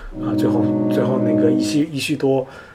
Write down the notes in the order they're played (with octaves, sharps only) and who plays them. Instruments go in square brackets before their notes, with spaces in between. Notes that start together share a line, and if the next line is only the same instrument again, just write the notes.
[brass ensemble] G#2 B2 F#3 D4 D#4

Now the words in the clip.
啊，最后最后那个伊西伊西多